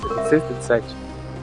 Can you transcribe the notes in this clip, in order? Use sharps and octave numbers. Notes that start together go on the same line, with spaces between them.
C#6
A#4
E5
A#4